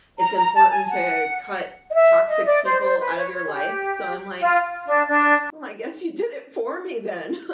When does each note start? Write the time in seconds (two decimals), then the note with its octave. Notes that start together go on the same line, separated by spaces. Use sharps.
0.19 A#5
0.37 A#5
0.55 A5
0.72 G#5
0.89 F#5
1.90 D#5
1.94 E5
2.29 D#5
2.46 D5
2.65 C5
2.82 C5
3.00 B4
3.17 C#5
3.34 C#5
3.48 G#4
3.52 G4
4.40 F4
4.86 D4
5.09 D4